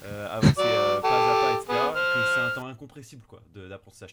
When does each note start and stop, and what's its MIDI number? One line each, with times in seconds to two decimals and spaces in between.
0.58 0.96 54
0.58 0.96 74
1.04 1.56 67
1.04 1.56 69
1.69 1.86 59
1.69 1.86 68
1.95 2.55 72
1.95 2.55 89